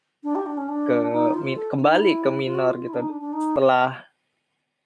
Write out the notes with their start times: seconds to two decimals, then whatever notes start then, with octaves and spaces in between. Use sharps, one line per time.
0.23 D4
0.35 G4
0.46 D4
0.57 C#4
0.68 D4
1.12 D#4
1.34 F4
1.56 A4
1.80 D4
1.86 D#4
2.00 E4
2.44 F4
2.54 F#4
2.66 F4
2.88 E4
2.93 D4
2.99 D#4
3.10 D4
3.21 D4
3.33 D#4